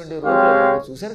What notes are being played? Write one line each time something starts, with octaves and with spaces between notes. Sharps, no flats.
G#3 C4 G4 C#5 F5